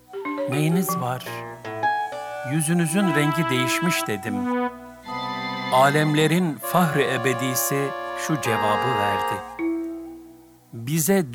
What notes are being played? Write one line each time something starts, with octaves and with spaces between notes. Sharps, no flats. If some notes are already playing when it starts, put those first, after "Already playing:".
G4
D4
C#5
F#4
G4
F3
A#2
A2
G#5
D4
E4
B3
C3 G3 B3 A5 B5 D#6 A6 C7
F4 C#5 D5
A#3 G#4 C5 A#5
E4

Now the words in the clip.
neyiniz var? Yüzünüzün rengi değişmiş dedim. Alemlerin fahri ebedisi şu cevabı verdi. Bize